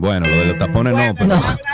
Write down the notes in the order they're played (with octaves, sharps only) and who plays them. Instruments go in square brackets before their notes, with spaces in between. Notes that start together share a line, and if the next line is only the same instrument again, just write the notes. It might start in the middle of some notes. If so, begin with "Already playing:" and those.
[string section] E3 [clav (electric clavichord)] C5